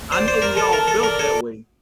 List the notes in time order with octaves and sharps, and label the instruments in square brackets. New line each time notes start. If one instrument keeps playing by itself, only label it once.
[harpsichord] C5 [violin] D5
[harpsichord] C5
A#4
[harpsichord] A4 [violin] A5
[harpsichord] A#4
A4
[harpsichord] A#4 [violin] D5
[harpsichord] A4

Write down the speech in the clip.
I know we all felt that way,